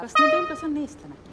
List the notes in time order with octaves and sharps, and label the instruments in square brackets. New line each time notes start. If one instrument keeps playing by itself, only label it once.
[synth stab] D#5